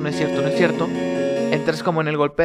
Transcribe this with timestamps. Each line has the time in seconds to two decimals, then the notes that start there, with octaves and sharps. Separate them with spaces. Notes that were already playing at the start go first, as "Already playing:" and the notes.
Already playing: F2
0.12 F#3
0.33 C#3
0.54 A#3
0.74 F2
0.95 F#3
1.15 C#3
1.36 A#3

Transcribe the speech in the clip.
no es cierto, no es cierto, entras como en el golpe